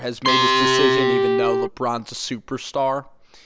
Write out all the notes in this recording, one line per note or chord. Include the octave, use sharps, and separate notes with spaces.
G4 C6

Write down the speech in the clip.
has made his decision, even though LeBron's a superstar.